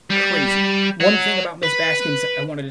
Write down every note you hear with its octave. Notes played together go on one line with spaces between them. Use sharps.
G3
C#5 F#5
B4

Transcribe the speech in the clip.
crazy. One thing about Miss Baskins I wanted